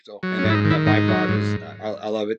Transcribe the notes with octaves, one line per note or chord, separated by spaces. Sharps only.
F#3
C#4
G#2
E4
D#4
D#3
E4
G#2 D#4
F#3
G#2